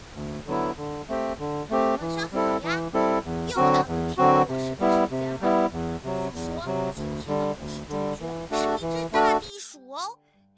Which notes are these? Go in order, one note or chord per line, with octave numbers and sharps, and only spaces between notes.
D2
D3 F#3 B3 E4
D3
A3 C4 G4
D3
A3 C4 G4
E3
G3 C4 E4 A4
E3
G3 C4 E4 A4
E2
D3 F#3 C4 F#4
E2
D3 F#3 C4 F#4
C3
G3 B3 E4
C3
G3 B3 E4
E2
C3 F#3
E2
C3 F#3
D2
D3 G3
D2
D3 G3
E3
A3 D4 F#4 A4
E3
A3 D4 F#4 A4